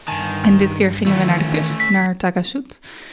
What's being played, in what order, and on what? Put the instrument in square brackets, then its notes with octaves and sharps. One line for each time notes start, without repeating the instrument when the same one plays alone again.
[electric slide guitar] G2 G#5 A5 [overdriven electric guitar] D#3
[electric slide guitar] D#3 E3 F4 [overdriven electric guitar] A3 C#4
[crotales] B6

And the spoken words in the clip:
En dit keer gingen we naar de kust, naar Tagasut,